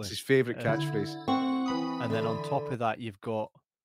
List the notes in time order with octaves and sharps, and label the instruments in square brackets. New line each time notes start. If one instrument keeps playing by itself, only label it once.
[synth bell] D3 E4
[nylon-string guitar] C4 [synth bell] F#5 C#6
[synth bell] E3 B5 D#6
[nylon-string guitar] D3